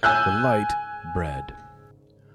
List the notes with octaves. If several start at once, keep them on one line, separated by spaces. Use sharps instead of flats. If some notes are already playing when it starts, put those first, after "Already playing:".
G#5 E6 F#6 G6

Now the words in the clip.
the light bread.